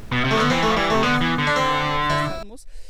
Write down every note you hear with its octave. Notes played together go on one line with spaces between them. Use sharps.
B2
C3
A3
D3 B3
E3 C4
A3
F3
E3 G3
C3 A3
D3 B3
E3
D3
D4
C4
E4